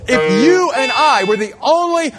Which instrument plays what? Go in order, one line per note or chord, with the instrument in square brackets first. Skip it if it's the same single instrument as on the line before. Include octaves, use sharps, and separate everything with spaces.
[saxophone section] D#3
[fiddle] A4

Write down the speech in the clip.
if you and I were the only